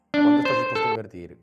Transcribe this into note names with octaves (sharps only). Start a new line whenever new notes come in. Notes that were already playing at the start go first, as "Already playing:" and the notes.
D4
C5
A4